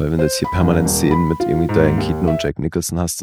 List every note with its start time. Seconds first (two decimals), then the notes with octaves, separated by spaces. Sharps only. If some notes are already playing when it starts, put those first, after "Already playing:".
0.19 C5
0.44 B5
0.62 F#1
0.85 D#1
1.11 B5
1.40 F4
1.69 G#2
1.98 D#2
2.27 E5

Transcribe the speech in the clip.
Weil wenn du jetzt hier permanent Szenen mit irgendwie Diane Keaton und Jack Nicholson hast,